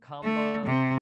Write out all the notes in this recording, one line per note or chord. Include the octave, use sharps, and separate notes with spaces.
A3
C3